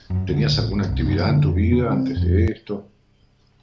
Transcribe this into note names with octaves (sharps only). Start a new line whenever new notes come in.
F#2
D2
A1
G1
C2
F#2
D3
F2
C#3
C4
F2